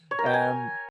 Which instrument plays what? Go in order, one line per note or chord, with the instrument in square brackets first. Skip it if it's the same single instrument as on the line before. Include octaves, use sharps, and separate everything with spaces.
[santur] C#5
A#4
G5
G#5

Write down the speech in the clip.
Euh,